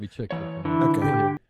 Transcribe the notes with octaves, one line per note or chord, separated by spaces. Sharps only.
E3 C#5
D3 E3
G4